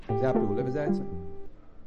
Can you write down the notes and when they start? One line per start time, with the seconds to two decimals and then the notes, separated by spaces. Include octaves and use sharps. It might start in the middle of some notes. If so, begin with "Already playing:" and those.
0.09 A2 G4
0.35 A3 F4 A4
0.60 C3
0.86 G3 F4
1.12 F2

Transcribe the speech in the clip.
זה הפעולה וזה העצם.